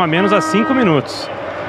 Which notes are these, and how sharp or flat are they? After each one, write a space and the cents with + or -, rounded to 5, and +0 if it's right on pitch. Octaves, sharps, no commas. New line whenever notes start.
D#4 +25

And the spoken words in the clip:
a menos a cinco minutos.